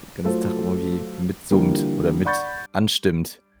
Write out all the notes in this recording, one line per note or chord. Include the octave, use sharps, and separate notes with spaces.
F#3 A3 F4 A4 C5
D3 E3 F3 G3 A#3
D5 F#5 B5 C#6 G6 A6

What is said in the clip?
ganzen Tag irgendwie mitsummt oder mit anstimmt.